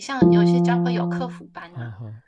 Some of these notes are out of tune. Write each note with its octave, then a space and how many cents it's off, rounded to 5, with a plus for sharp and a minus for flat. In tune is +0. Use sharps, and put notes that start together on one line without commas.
F3 -15